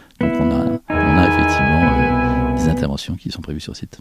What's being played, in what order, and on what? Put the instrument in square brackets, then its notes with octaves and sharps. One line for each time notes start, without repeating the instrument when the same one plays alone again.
[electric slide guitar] B3 E4
[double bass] E2 D#3 [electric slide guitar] D#4 [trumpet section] E4 G#5
[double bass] C2 B2 [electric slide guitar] B3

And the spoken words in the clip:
Donc on a, on a effectivement euh, des interventions qui sont prévues sur site.